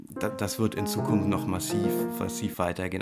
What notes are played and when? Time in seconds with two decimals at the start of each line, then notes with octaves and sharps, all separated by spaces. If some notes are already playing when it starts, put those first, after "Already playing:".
0.16 C4
0.78 G#3
0.98 C3
1.08 D#3
1.70 F3
1.84 A#3
1.99 A#3